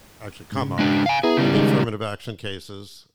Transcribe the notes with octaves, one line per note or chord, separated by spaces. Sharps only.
G#2 C#3
G#3 D4
F5 G#5
B3 E4 G#4 A#5
C#3 G3
D#3 G#3 D#4